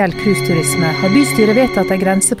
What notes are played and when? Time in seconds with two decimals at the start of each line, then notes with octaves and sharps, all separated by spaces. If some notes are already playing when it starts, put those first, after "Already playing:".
0.12 C#3 F#4 C#6 C7